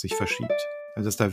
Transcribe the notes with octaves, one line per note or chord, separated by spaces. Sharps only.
A4
B4
E5
D5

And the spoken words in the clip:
sich verschiebt. Also dass da